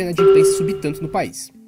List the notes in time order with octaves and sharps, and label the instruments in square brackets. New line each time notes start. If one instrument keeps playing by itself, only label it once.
[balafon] G4